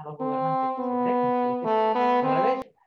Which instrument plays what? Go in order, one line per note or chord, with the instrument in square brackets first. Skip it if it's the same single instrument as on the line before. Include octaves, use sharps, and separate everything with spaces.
[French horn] C4
B3
A3
B3
C4